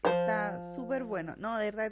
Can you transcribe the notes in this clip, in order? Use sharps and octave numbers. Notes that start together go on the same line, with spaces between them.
F3 C5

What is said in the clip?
está súper bueno. No, de verdad